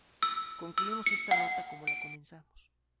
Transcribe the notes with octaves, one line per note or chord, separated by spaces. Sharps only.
E6
E6
C#7
F#5
D7